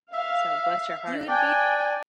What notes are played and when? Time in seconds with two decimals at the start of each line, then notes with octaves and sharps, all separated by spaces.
0.13 E5 F5
1.28 D4 D5 G5 G#5